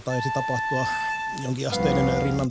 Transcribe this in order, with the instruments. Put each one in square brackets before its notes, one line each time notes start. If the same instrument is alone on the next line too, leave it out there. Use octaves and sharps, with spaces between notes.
[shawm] A5
[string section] C2 F2 [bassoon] B3 [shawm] F5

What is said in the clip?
taisi tapahtua jonkinasteinen rinnan